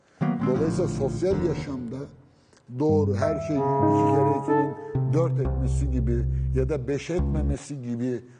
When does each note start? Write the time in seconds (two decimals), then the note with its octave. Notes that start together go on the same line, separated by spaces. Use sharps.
0.21 D#3 F#3 A#3 B3
0.39 D#3 G#3 C4
0.54 A#1 A2 D3 F3
1.31 F1 D#2 B2 D3
2.89 G2
3.22 D#2 E5
3.52 C#3
3.80 G#2 D#4
4.48 D#4 A4
4.95 C3
5.45 C2
7.19 C#2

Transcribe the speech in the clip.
Dolayısıyla sosyal yaşamda doğru her şey iki kere ikinin dört etmesi gibi ya da beş etmemesi gibi